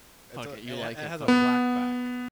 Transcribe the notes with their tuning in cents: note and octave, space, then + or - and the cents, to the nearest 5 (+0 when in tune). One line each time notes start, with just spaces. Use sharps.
B3 +0